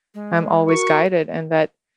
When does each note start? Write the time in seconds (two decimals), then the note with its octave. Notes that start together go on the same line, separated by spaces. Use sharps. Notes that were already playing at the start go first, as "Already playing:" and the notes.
0.14 G#3
0.69 F#4 A#4 C#6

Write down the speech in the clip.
I'm always guided and that